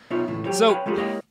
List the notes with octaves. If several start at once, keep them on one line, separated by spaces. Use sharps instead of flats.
B1 B3 D#4 F4 C#5 E5
C#2 A2 E3
F#3 F#4 G4 C#5
B4 C#5 F5 G5 G#5 B5
G#3 A3 F4 G4 G#4
G#3 A#3 E4 G4 C#5 D#5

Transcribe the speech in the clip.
So